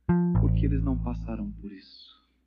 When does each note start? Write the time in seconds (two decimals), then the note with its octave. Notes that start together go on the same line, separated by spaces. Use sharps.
0.09 F3
0.35 A1